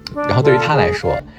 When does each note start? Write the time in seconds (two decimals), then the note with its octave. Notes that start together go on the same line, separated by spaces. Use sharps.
0.13 D4
0.42 F4 A4 D5
0.71 G#4
1.00 D5 F5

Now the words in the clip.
然后对于他来说，